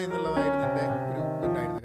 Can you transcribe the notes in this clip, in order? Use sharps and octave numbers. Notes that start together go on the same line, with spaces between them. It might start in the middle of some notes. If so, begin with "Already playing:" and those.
Already playing: F#3
A#4
C#4
C3
C3
D#3
F3